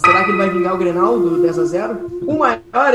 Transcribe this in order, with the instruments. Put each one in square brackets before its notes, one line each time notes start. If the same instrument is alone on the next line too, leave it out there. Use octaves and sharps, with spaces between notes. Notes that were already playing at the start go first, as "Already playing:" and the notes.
[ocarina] F4 [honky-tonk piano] D#6 B6 D#7